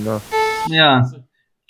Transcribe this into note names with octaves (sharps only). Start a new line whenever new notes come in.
A4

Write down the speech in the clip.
No. Ja.